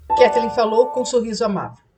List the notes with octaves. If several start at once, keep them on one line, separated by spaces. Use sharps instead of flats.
A5
D5
F#5
A5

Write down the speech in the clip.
Kathleen falou com um sorriso amável.